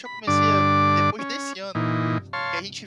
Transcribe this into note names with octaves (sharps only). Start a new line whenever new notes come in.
B5
G2 D3 D4 D5 D6
C#4
A#2 E3 D#4
C#5 F5 A5 C6